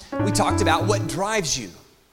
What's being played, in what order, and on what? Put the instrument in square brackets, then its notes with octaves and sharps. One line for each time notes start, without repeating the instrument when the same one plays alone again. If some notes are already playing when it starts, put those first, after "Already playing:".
[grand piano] C#4
[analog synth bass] A2 [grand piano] D4
[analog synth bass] F#2 [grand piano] E4
[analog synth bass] A2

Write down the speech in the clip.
we talked about what drives you.